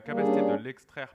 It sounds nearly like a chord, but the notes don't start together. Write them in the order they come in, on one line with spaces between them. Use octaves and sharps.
A#3 G3 G#4 D4 C#4